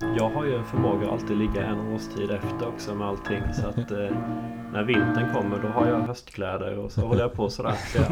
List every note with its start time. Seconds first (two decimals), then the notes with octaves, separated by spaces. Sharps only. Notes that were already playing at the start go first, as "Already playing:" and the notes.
Already playing: A1 A2 E3 G#6
0.74 A1 A2 E3
1.58 A1 A2 E3 A6
2.42 A1 A2 E3
3.26 B1 A#2 G#6
4.10 B1 A#2
4.94 B1 A#2 G6
5.77 B1 A#2